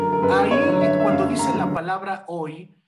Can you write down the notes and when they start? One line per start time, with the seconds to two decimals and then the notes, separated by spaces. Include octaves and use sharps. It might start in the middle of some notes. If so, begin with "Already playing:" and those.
Already playing: F#2 D3 F#3 A4 A#4
0.13 A#4
0.22 F#2 B4
0.51 C#5
0.66 D3 F#3
0.81 E5
1.00 E5
1.10 F#2 F5
1.39 A#5
1.53 D3 F#3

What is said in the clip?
Ahí, cuando dice la palabra hoy,